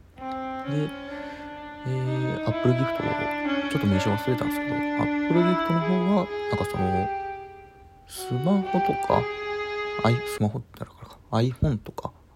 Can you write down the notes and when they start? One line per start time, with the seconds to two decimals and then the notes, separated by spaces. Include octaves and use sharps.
0.18 C4
0.65 C#4
1.12 D4
2.06 D#4
2.52 E4
2.99 D4
3.47 C#4
3.93 D4
4.40 D4
5.34 E4
5.81 G#4
6.29 G#4
6.75 G4
8.16 F#4
8.63 G4
9.10 G#4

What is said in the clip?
で えー、Apple ギフトを ちょっと名称忘れたんですけど、Apple Gift の方は、なんかその、スマホとか、I、スマホってなるからか、iPhone とか、